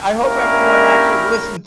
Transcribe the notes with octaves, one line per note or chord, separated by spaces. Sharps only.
A#3 C#4 D4 E4 G4 A#4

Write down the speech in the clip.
I hope everyone actually listened